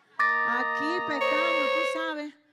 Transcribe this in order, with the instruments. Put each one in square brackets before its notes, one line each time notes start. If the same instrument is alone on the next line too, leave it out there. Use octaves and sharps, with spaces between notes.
[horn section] A#3 D#5 A#5 [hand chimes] D6 A6 A#6
[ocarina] C5 [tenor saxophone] C#5